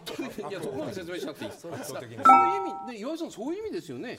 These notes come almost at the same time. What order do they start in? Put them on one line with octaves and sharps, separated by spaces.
E6 G5 A#5